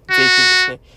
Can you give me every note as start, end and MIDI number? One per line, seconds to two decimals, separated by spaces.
0.11 0.68 66